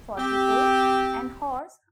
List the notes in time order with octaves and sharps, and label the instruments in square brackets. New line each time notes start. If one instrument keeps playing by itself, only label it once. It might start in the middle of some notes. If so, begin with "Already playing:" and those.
[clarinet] C4 [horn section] G4